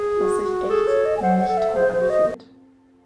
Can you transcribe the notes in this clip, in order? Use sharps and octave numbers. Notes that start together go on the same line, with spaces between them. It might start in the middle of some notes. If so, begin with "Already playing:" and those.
Already playing: G#4
F#4
F#4
G#4 A4
C#5
D#5
G#5
C5 F#5
F#5
A4
E5
G#4 C5
C5
F#4
D#5